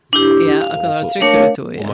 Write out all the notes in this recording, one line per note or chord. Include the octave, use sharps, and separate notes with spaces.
D4 E4 G4
F5
A3 D4 A#4 C#5 F5